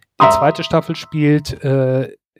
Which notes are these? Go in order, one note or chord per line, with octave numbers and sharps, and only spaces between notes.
E5 A#5 C6 D#6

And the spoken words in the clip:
Die zweite Staffel spielt äh,